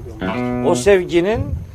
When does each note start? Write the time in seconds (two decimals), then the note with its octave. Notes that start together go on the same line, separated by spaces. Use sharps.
0.22 F#2
0.28 A2
0.34 B2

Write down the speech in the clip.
O sevginin